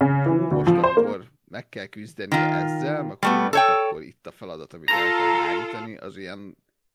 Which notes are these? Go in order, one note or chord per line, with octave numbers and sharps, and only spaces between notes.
C#3
E3
D2
F3
C5
A#3
D#3 F4
G3 A3 B3
A4 C#5 G5
F4 A4 A#5